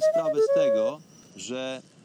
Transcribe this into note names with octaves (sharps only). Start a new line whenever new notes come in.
D#5
E5
D#5
A4
C#5